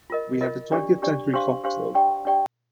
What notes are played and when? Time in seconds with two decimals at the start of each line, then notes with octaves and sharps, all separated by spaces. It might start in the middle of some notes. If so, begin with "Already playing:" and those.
0.10 F4 A#4 D#5
0.41 F4 A#4 D#5
0.72 D4 G4 D5
1.02 D4 G4 D5
1.33 D4 G4 C5 F5 C6
1.64 D4 G4 C5 F5 C6
1.95 D4 G4 D5 G5
2.25 D4 G4 D5 G5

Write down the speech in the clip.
we had the 20th Century Fox logo.